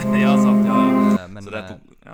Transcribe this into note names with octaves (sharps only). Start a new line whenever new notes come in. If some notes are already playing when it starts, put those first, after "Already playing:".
Already playing: C3 F3 G#3
C3 F3 G#3 C4